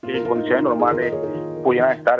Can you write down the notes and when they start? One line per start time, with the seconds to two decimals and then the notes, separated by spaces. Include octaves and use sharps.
0.03 A#2 F4
0.14 F4 A#4
0.25 A#3 F4 A#4
0.36 D#4
0.47 A#2 F4
0.57 D#4
0.68 A#3 F4
0.80 D#4 G#4
0.90 D#3 F4 A#4
1.02 A#4 D#5
1.12 A#3 G#4 C#5
1.23 D#4 G#4
1.34 D#3 F4
1.56 A#3
1.78 D#3